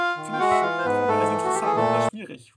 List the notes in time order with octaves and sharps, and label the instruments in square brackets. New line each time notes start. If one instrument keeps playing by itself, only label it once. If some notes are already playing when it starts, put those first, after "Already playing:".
Already playing: [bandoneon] F4 F5
D#3
G5
G#3 F#4 F#5
E5
E3 F4 F5
C5
G#2 B3 B4
G#2 A3 A4
E3
F#4
E3 G4
G#4
A#2 A3 A4